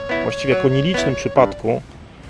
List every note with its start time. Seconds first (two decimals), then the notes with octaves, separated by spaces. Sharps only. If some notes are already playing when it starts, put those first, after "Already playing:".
Already playing: C#5
0.09 B3 E4
0.52 F#3
0.94 B3 E4
1.36 G2 D5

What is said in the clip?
właściwie jako nielicznym przypadku,